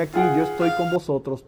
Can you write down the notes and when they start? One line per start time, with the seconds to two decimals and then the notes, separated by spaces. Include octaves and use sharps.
0.14 F4 G#4 F#5
0.60 F5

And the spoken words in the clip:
aquí yo estoy con vosotros